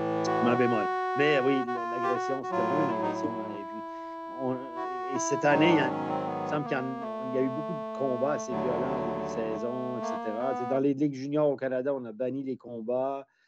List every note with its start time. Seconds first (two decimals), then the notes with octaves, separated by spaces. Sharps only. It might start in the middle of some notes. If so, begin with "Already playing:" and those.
Already playing: A2 E3
0.26 F#4
1.67 F#4
1.76 F4
2.03 G4
2.14 F#4
2.43 F#4
2.51 A2 F#3 F4
2.88 E4
3.02 D#4
3.14 E4
4.76 F#4
5.14 E4
5.47 D4
5.51 G#2 D#3 F#3 D#4
5.70 D4
5.89 C#4
6.08 C4
6.26 B3
6.64 A#3
7.01 A3
8.51 D#2 D3 F#3
10.02 A#3
10.39 B3
10.72 A#3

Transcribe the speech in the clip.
ma bémol. Mais oui, l'agression, c'était vraiment une agression. Là, et, puis, et cette année, il y semble qu'il y, a eu beaucoup de combats assez violents en début de saison, etc. dans les ligues juniors au Canada, on a banni les combats,